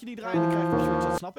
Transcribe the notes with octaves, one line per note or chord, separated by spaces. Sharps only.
F#3
E3 F3
D#2